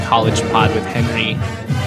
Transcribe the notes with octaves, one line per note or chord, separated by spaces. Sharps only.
A2 F#3 A#3 D#4 C5
A#4
A2 F#3 A#3 D#4 A#4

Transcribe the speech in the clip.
college pod with Henry,